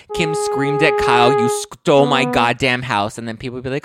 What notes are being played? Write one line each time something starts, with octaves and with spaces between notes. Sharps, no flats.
G#4
B3